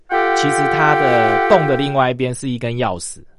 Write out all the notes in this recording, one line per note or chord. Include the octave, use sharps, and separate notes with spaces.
F4 G4 A4 F#5 G5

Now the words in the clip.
其实它的洞的另外一边是一根钥匙，